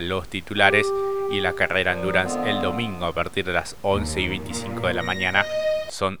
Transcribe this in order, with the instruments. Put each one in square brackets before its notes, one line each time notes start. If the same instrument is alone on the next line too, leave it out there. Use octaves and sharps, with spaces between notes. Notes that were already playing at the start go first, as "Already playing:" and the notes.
[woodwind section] G4
A#2 F3
D3 F3 G#3 B3 C4
[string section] D#2
A#2
A#6
D#5